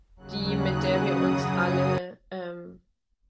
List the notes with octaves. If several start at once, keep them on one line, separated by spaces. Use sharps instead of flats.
D#2 C#3 F#3 F#6
D#6
F#2 C#3 F#3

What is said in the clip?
die, mit der wir uns alle ähm,